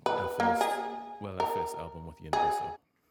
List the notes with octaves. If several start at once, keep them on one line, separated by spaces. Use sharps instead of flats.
B4
A#3
G#4
A#4
G#4